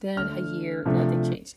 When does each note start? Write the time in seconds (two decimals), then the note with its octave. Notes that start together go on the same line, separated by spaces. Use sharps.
0.16 D3 A3 D4 F6
0.85 C3 F3 A3 D4